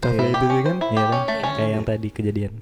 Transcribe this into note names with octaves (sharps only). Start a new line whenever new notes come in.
C5
E4
G4
C#4
C5
E4
G4
C#4
A3
C#4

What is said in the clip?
cafe itu tuh kan? Iya kan? Iya. Kayak yang tadi kejadian.